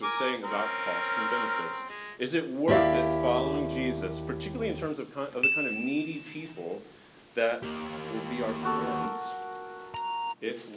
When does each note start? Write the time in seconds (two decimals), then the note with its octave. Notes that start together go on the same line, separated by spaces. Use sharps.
0.03 A#4 G#5 D6
0.44 C4 C#4 A#4
1.89 G#3
2.68 D#2 E4 G4 D5 E5 F5
5.43 E7
7.63 A#3 G4
8.63 B3 F#4 A4
9.01 A#4 A5
9.94 A#5